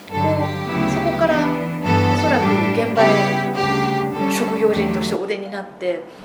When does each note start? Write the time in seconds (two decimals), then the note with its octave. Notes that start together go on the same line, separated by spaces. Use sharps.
0.11 G2 D3 F#3 A4
0.39 G4
0.68 D2 C#3 F#3 B3 E4
1.26 E3 B3 D4
1.83 G2 E3 B3 A4
2.40 A2 G3 D4 G4
2.98 C#3 G3 B3 E4 G4
3.56 D2 C#3 G3 D4 G4
4.13 D3 G3 C#4 A4
4.70 E2 D3 F#3 A3 G4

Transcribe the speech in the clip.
こうそこからおそらく現場へ職業人としてお出になって